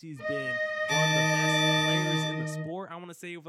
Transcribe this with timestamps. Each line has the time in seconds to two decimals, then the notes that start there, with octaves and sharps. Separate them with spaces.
0.22 D#5
0.90 D#3 A5 D6